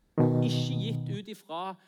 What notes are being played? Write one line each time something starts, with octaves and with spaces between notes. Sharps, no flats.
B2 D#3